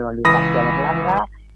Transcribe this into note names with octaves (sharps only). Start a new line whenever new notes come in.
C#2 E3 B5 D#6 A#6